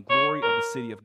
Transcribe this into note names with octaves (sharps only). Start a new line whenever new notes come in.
C#5
A#4